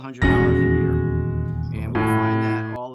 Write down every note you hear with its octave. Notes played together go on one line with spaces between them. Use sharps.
D#1 E2 G#3 C#4 F#4 A#6
A2